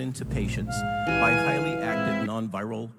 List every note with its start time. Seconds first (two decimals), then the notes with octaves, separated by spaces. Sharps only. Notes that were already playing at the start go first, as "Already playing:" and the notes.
0.22 F1 A#1
0.69 G#2 F5
1.07 C#2 C#3 E3 G3 G#5
1.86 A#2 G#3 C4 E4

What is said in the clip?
into patients by highly active non-viral